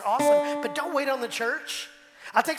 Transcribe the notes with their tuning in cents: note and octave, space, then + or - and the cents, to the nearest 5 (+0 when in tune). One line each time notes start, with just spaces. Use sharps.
D4 -15